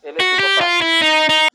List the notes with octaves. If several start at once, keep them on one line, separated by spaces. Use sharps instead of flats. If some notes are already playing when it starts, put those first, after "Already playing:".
F#4
G4
F4
E4
D#4
D#4